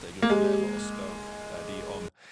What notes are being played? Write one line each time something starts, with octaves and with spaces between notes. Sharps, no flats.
A#3
G#3 G4